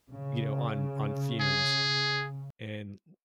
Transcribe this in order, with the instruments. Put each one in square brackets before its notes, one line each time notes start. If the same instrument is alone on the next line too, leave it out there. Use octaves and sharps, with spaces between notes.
[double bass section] C#3
[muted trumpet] G#4